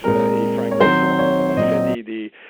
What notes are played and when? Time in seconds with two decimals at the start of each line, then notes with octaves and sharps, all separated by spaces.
0.04 A#2 G#3 C4 A#4
0.71 C#5
0.81 D#3 F#3 C4 C5
1.19 C#5
1.57 A#2 F#3 C4 D#5